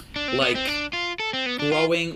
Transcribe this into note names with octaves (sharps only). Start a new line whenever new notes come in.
D4
C4
B3
C4
D4
F4
A4
C4
B3
D4
F4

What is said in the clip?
like, growing.